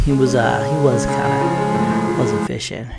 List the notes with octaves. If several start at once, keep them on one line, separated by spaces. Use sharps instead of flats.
G#3
C#4
C#3
C#3
G#3
C#4
C#3
C#3
F3
G#3
A2
A2
F3
G#3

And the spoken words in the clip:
He was uh he was kind of wasn't fishing.